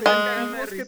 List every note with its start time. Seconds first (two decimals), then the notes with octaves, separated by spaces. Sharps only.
0.06 G#3